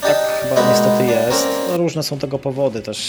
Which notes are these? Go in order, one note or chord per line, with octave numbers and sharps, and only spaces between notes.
D4 D#4 G4 D#5 A5
B2 G#3 A#3 D#4 F#5 B5
D4
A#3 C4 C#4 A#4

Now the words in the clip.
Tak chyba niestety jest. Różne są tego powody też.